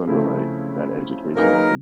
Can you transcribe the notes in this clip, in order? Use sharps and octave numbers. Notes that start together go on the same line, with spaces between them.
C#3 F3 A3 C4 E4
F#3 A#3 D#4 G#4 A#4 B4